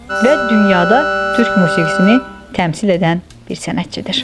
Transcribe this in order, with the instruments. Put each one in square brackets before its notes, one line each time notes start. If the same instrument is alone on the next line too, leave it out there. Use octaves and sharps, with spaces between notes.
[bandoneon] G3 E6 F#6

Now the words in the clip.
və dünyada türk musiqisini təmsil edən bir sənətçidir.